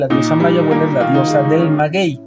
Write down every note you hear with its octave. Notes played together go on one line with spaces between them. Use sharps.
A#2 D#4
G3
A#3
D#3 F4
D#4
G#3 F4
D#4
C#4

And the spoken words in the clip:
La diosa Mayahuel es la diosa del maguey.